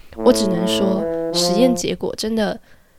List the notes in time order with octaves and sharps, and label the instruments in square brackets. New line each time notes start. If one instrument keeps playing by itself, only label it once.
[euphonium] A2
A2
E3
F3